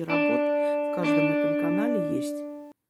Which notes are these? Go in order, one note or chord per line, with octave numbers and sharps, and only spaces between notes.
D4
D4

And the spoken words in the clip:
работ в каждом этом канале есть.